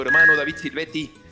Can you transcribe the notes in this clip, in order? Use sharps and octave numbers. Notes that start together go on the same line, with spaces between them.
G#6
A#6
G#6